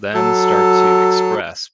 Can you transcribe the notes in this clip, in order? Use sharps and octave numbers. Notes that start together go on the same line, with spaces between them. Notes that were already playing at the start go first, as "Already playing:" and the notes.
F#3 A4